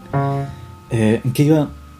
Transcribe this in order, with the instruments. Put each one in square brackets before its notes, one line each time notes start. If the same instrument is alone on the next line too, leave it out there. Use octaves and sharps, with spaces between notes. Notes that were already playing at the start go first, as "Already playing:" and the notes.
[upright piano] C#3